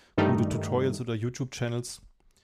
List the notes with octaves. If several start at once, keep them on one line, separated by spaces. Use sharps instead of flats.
G2 D#3 G3 A3 D#4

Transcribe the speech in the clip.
gute Tutorials oder YouTube-Channels.